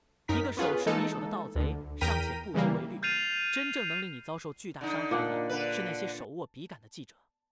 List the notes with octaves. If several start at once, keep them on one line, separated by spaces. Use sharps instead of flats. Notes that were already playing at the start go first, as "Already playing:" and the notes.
F#2 D#4 A#4 B6
B3 C#4 F4 G#4 B4
E3 G#3 A#3 D#4 A4
D2 D3
E2 A#4 G5 A#5 B6 D#7
C#3 E3 G3 A#3
F6 G6 A6 C7 D#7 F7
D3 D#4
A#2 D4 F#5
D3 B4